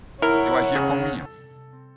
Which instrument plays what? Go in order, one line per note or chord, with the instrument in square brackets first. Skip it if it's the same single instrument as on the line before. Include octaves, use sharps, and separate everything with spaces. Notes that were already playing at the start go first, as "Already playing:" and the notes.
[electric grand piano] E4 [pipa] A#4 [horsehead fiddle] C#5 F#5
[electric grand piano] C#3